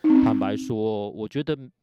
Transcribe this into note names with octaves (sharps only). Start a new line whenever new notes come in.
D#4
C4
C#4